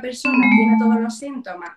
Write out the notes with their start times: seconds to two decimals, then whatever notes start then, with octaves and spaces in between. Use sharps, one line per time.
0.25 C4
0.34 B3
0.43 G#3
0.52 A3